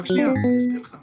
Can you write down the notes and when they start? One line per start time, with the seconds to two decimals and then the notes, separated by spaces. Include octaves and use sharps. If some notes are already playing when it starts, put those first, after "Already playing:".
0.10 F#3
0.18 D4
0.27 C4
0.35 G#2
0.44 B3